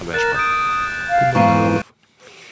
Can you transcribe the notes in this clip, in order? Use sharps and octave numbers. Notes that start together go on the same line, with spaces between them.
A#4 F#6 A6 E7
D#6 G6 D7
F5
G#2 E3 B3 F5 C#6 D#7